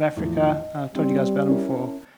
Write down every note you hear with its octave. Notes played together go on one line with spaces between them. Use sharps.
E2 A2 F3
D#5
G3 C4
C#4 E4 A#4